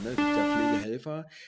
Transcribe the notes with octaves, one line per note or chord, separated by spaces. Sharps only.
D4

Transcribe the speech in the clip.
Ne? Gibt ja Pflegehelfer.